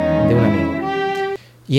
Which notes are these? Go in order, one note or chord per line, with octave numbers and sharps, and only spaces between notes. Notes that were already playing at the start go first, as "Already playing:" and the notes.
Already playing: E2 D#3 G#3 C#4 D#4
E4
G4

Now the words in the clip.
de un amigo. Y